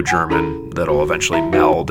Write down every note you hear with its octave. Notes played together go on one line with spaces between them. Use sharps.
F#5 G#5
C#4 E4 G#4 A4 A#5 B5
F#4
E4 E5 A5 A#5
D#4 F#4 G4 B4 E5 F5